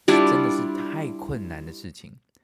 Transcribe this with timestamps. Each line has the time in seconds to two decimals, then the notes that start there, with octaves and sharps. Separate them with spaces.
0.08 G3 D4 E4 F4